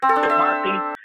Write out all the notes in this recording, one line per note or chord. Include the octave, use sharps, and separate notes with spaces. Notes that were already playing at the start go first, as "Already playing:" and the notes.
C4
A4
D4
C5
E5